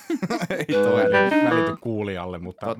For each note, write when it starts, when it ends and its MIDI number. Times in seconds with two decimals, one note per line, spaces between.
0.71 1.03 44
0.71 1.21 71
1.13 1.29 55
1.31 1.49 62
1.31 1.48 63
1.51 1.69 52
1.51 1.73 87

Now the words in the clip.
Ei välity, välity kuulijalle, mutta, Totta.